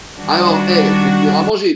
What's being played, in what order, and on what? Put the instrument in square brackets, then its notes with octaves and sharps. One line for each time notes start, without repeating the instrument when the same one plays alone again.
[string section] D#3 G3 D4 F#4